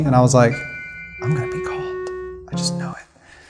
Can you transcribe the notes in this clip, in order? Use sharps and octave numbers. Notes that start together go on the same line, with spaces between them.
C#3 F#3 C#4
F#6 C7 D7
F#4
C#3 F3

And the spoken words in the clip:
And I was like, I'm going to be called. I just know it.